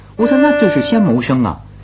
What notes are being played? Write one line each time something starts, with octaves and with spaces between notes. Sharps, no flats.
D4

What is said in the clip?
我说那就是先谋生啊，